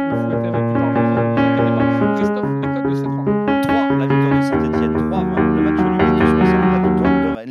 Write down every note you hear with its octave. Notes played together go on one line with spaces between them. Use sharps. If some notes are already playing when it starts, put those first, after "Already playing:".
Already playing: C#4
A#2
A#2
A#2
C#4
A#2
A#2
C#4
A#2
C#4
G#3
G#3
C#3
C#4
C#3
C#3
G#3
C#4
C#4
C#3
C#3
C#4
D#2
D#2
D#2
F#3
D#2
D#3
F#3
D#2
D#2
F#3
F#3
D#2
C#4